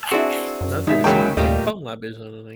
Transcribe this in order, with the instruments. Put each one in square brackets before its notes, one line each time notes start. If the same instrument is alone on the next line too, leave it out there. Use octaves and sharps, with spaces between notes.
[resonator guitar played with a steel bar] C4 E4 [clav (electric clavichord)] D4 F#4 [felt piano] G#4
[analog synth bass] F#2
[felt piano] G#1 E5 B6 [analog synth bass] G#3 [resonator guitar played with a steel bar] D#4
[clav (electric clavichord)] D#2 C#3 [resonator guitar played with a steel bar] A2 E3 F#3 [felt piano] G#4 A#4 G5
[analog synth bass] D#2 [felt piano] A#2 A3 [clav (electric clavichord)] G3 [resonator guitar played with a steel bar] G4 A#4 D#5